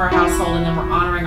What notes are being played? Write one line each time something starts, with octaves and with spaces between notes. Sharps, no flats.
E4 F#4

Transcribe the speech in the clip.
our household and then we're honoring